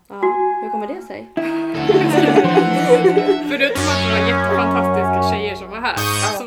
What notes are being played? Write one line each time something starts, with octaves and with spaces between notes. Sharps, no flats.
F#4 G#5
D#3 E4
D2 F3 A4 F#5
D4 F#5
E3 F3 C5
E5
F#2 C#4
G#2 C#6 D#6 G6